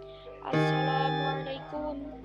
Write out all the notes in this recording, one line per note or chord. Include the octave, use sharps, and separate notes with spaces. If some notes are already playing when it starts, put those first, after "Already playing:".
D#3 G4 G#5 A6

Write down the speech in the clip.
Assalamualaikum